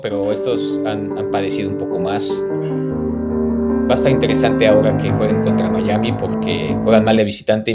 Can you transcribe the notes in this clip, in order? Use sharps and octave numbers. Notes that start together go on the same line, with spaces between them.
D4
G3
D3
D4
D3
G3
D3
D3
D3
G3
D4
G3
D#3
C4
D#2
G3
D#2
G3
C4
G3
D#3
C4
C4
D#3
A1
A1
A3
A2
A3
A2
A1
A2
A1
A1
A3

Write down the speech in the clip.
Pero estos han, padecido un poco más. va a estar interesante ahora que jueguen contra Miami porque juegan mal de visitante y